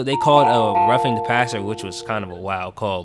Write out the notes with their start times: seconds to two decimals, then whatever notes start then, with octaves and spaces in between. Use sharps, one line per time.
0.12 F4 A#5
0.21 A5
0.29 F#5
0.33 F4 F5 A5
0.44 F#5 A#5
0.55 A#4
0.75 F4 F5 A5
0.96 A#4
1.17 A#4
1.37 F4
1.59 F4
1.79 F4
2.00 A#4
2.21 F4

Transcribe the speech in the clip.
it- they called a roughing the passer, which was kind of a wild call.